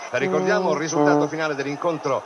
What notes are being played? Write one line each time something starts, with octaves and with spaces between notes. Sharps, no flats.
F#3
D3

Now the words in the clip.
Ricordiamo il risultato finale dell'incontro.